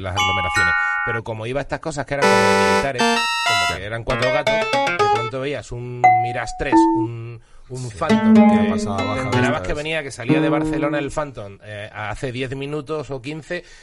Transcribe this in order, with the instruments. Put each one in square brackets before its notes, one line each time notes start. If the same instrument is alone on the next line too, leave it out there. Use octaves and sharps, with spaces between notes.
[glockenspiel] G#5 C6 D6 C#7 F7
F6 F#6 A#6 C#7 D#7
[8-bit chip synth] G3 A4 B4
A#3 A5 G6
A#5 E6
F5 B5 E6
[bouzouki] A#2
D#4
A3
A4
C#4
F3
G#4
A4
[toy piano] F#5
E4
[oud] A3
G#3
C4
B2
[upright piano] D#3